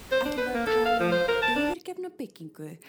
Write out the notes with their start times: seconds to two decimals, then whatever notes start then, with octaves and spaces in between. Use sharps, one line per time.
0.12 C5
0.25 D4
0.38 B4
0.54 A#3
0.67 A4
0.85 F5
1.00 F3
1.12 C5
1.29 A#4
1.42 A5
1.56 D4